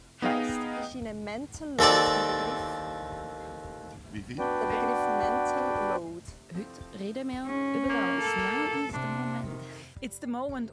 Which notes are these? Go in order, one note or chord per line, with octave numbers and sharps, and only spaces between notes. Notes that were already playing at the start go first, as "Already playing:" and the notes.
B3 D#4 G#4 D#5 F5 G5
D#2 C4 A4 D5
B3 D4 F#4 B4 D5 G5
G#2 C#4
A#3
A4
C3 D4
D#3